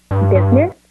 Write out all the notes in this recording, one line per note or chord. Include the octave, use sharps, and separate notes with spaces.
G2
G2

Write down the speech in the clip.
business,